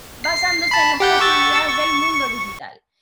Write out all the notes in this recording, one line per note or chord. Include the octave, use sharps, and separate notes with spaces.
C7
A5 B5
G4 F#5 G6
C#6 E6 A6
C#6